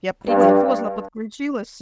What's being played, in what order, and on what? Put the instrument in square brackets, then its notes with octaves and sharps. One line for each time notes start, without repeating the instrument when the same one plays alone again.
[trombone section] G2